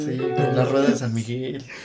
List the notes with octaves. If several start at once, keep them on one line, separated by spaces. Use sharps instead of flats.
F#4 A4
G4 B4 C#5 E5
G#3 B3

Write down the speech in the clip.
güey. Sí, güey, No la rueda de San Miguel.